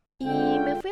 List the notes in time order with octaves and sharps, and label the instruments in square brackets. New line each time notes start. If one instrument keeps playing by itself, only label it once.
[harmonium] D3 [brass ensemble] G#3 F4 G5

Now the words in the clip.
Y me fui